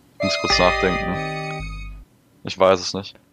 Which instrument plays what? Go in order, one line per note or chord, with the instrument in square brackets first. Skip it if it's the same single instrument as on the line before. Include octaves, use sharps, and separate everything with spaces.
[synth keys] D5 E5 [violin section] D#6 C7
[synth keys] A1 A#6 [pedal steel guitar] G4 D5 D#5
[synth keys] D#3 C4 [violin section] D#6 C#7
[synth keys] G1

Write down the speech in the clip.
Ich muss kurz nachdenken. Ich weiß es nicht.